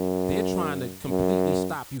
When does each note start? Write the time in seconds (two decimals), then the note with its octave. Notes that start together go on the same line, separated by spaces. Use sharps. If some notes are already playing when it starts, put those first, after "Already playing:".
Already playing: F#2
1.08 F#2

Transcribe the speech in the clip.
they're trying to completely stop you